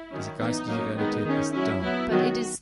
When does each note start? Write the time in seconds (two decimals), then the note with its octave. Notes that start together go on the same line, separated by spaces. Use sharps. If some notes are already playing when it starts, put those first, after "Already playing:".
Already playing: E4
0.11 D#3 F#3 C#4
0.39 E3 B3 D#4
0.68 F#3 A#3 C#4
0.96 D#3 G#3 B3 D#4
1.25 D#3 G#3 C#4
1.53 F#3 C#4 E4
1.82 F#3 B3 E4
2.11 D#3 F#3 B3 F#4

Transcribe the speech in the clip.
Diese geistliche Realität ist da. But it is